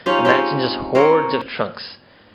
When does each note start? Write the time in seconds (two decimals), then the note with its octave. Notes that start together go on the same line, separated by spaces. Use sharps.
0.06 C#4 D#4 F4 G4
0.25 G#3 C4 C#4 G4
0.95 C4 C#4 A#4 C#5